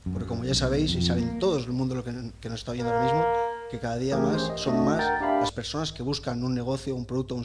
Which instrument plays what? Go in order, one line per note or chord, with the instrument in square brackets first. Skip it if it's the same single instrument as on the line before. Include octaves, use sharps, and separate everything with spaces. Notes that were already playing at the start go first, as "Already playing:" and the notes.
[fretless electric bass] F#2
B1
F2
A#3
[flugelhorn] A#3
[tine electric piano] E3 A3 G4 G#4 A#4
C#4 C5
D#5
A3 D4 F#4 D#5
A#4 F#5 G5 A#5 G6 A6
D4 G4 E5 F5 B5